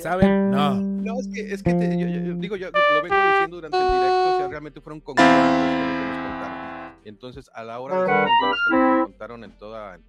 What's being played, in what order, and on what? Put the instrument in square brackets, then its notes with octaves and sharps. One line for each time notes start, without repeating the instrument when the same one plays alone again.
[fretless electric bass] G3
F3
[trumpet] D5
G4
[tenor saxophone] F#4
[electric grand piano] E2 C4 E4 F5 B5 A6
[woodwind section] F#3
D3 D#3 G3 B4 F#5
A#5
G2 C4 G4 B5
F6
C4 E4